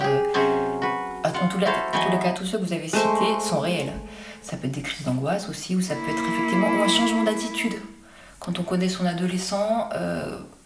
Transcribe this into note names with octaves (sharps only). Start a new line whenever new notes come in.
G4 G#4
C3 F#3 C#4 G#4 C5 A5
F#4 B4
F4 F#5
E4 F#4 A4 C5 F5
E3 F#3 B3 D#4 D#5 G#5
G#3 A3 C5
A#3 E4